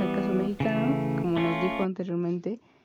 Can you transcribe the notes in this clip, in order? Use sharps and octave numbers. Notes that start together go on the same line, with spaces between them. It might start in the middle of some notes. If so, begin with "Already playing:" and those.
Already playing: E3 G3 B3
C#3 E3 A3
A3 C#4 F4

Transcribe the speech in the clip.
al caso mexicano, como nos dijo anteriormente,